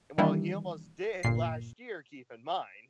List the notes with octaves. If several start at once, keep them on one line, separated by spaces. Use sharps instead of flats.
D#3 E3 G3 A#3 D4 E4
G1 A#2 C7